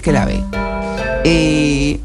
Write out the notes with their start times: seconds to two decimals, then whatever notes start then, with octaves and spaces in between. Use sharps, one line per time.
0.08 G3
0.53 E3 G3 A#4
0.97 C3 A3 C5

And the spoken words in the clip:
que la ve, eh,